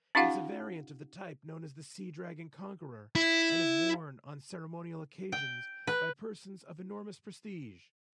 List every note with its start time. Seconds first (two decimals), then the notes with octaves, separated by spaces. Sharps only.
0.15 C#4 D#4 F4 G4 F5 F#5
3.15 E4
5.32 G5
5.87 B4